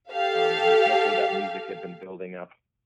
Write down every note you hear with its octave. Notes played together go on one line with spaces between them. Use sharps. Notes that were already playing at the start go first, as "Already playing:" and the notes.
G4 A4 F5